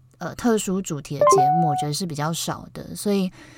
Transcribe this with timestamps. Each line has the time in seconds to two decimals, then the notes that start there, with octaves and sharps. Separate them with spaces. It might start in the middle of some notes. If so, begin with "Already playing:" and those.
1.21 D5
1.27 C6
1.32 G4
1.38 F#5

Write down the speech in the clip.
呃特殊主题的节目，我觉得是比较少的，所以